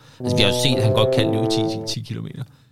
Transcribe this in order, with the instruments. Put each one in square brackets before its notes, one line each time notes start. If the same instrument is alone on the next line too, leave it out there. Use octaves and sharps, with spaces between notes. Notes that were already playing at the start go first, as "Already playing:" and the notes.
[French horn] B2
C3
A2